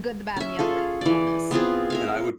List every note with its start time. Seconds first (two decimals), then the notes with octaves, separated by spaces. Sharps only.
0.37 C#4 E5
0.59 F4 G#4 A4
1.01 E3 D5
1.51 B3 C4 F4 G#4
1.90 A#4 E5 F5